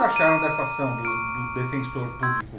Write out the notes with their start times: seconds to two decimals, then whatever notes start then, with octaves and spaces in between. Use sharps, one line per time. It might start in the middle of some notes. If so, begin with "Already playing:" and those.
Already playing: A#5 D6 F6
0.16 D#7
1.05 C#6 F6 D7
2.23 C6 E6 G6 G#6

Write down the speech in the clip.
acharam dessa ação do, do Defensor Público